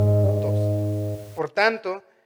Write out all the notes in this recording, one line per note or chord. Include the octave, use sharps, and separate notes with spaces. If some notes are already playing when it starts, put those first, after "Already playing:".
Already playing: G#2
G2
G#2